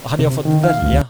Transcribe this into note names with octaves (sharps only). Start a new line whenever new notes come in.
C3
D#3
F5
D2